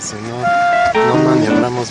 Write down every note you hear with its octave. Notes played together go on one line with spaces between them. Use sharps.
F5
E5
A3 G5 A#5
D#3 D#4 F#4
A2 B3 D4